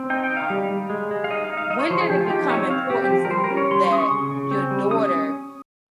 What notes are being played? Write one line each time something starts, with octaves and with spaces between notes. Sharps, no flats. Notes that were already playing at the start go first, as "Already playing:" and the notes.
Already playing: C4
D#4 G5
G5
D#4
F5
G3
G3
G#3
G#3
F5
D#4 D#5
F5
D#4
F5
D#4 D#5
C#5
F3 C5
G#4
F3 G4
F4
D#4 G4
C4 C#5
C4 F5
C4 G4
G4
F3
A#4
G3 C5
A#4
C#4
C#5
G3 C6
C6
C#4 D#6
C#6
C#3
C#3
C4
G3
C#4 D#6
C#4